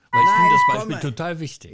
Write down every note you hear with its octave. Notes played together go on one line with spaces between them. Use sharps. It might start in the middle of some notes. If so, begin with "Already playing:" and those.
B5